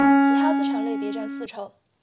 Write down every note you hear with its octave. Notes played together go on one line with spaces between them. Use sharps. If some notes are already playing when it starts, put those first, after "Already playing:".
Already playing: C#4